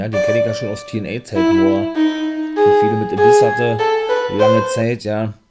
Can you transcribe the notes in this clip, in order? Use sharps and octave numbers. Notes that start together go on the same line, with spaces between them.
D5
E4
D#4
G#4
G#4
A4
B4
C5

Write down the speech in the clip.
Ja, den kenne ich ja schon aus TNA-Zeiten, wo er viele mit Abyss hatte. Lange Zeit, ja.